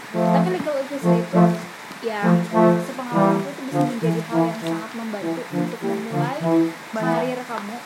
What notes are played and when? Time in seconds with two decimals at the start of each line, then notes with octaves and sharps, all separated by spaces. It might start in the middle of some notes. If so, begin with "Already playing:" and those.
0.14 F3 A3
1.03 F3 A3
1.33 F3 A3
2.23 F3 A3
2.53 F3 A3
3.13 E3 G3
3.72 D3 F3
4.03 E3
4.33 E3
4.62 E3
5.22 E3
5.52 D3 F3
5.82 E3 G3
6.12 D3 F3
6.41 E3
7.02 E3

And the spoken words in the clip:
tapi legal officer itu ya sepengalaman aku itu bisa menjadi hal yang sangat membantu untuk memulai Banyak. karir kamu